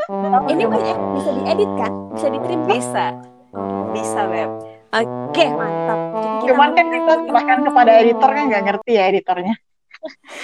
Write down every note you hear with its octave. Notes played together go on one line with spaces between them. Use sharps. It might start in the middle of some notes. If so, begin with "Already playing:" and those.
G3
D3
A2
G2
G2
A2
B2
G2
A2
B2
D3
E3
A3
B3
E4
D4
D4
B3
A3
A3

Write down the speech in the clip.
Tahu ini masih- eh, bisa diedit kan? Bisa ditrim kan? Bisa, Oh. bisa beb. Oke, mantap. Jadi kita Cuman kan kita serahkan kepada editor kan nggak ngerti ya editornya.